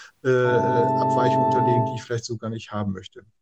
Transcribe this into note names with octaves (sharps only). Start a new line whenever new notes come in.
G#2 C3 A3 E5 A5